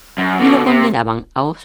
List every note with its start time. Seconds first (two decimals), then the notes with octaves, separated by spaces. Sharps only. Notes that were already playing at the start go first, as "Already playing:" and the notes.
0.18 F#2
0.40 B2 D3
0.67 C3